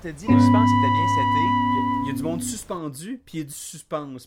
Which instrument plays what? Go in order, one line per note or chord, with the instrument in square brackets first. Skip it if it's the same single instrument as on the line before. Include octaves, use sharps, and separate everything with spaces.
[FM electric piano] G#2 B3 C#4 [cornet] B5